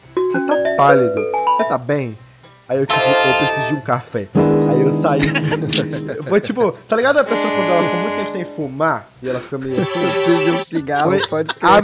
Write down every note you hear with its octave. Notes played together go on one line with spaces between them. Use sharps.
F#4
C#4
D5
E5
B4
A4
G#5
B5
E5
D#4 F4 G4 A4 C5 E5 A5
D#3 G#3 B3 D4 E4
G#3 D4
G4 C#5 G5 A5 B5 E6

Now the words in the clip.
você tá pálido, você tá bem? Aí eu tipo, eu preciso de um café. Aí eu saí. Foi tipo, tá ligado a pessoa quando ela ficou muito tempo sem fumar e ela fica meio assim? Eu preciso de um cigarro, Foi pode crer.